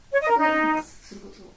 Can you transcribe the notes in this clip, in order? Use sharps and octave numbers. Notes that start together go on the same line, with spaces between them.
C#5
D#5
A#4
D#4